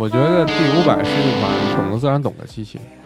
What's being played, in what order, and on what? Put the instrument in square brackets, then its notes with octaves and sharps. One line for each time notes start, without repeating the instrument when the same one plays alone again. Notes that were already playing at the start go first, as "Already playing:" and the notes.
[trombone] D#4 [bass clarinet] E4
[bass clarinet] D3 [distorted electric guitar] G#3 [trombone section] D4
[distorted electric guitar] C#2 C3 [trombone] B4
[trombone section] F3 G3 D4 [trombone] G4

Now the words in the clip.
我觉得 D 五百是一款懂得自然懂的机器。